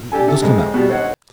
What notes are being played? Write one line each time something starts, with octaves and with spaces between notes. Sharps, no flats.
D4 G4 A4 G#5
C3 A4
F2 G#3 C4
B2 G3
A4 C5 C#5 D#5 F#5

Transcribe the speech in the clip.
doskonałą.